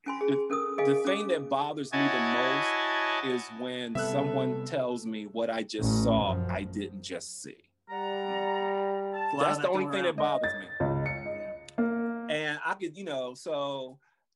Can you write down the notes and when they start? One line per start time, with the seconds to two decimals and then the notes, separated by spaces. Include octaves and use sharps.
0.06 C#4 G#5 C6
0.21 G#4
0.50 C#4 A4 A#4 D#6
0.78 G#4 D#5 F5 G#5
1.05 C#4 D6
1.92 E4 F#4 C#5 D#5 G#5 A5
3.95 C3 G3 B3 A4 E5 E6 F#6
5.80 A1 C#4
6.21 F#2 F3
7.90 G3 D5 F#5 A#5
9.13 A5
10.18 D#5
10.44 A6
10.80 C#2
11.06 C#7
11.26 D#5
11.78 A#3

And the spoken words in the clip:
the the thing that bothers me the most is when someone tells me what I just saw I didn't just see. Mm, boy. That's the only thing that bothers me. Yeah. And I could, you know, so